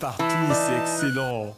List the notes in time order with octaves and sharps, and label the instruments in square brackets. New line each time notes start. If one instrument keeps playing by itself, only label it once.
[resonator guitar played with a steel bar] E3 [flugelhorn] E4 [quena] A5
[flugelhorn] D#4 [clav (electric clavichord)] D5
[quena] F#6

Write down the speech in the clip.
Partout, c'est excellent.